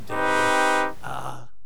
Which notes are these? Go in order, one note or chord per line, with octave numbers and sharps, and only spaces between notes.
C4 D#4 G4 B4